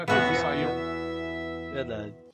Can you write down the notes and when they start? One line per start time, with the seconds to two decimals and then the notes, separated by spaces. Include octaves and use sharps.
0.08 E2 E3 B3 F#4 E5 F#5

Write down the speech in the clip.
aposenta. Saiu. Verdade.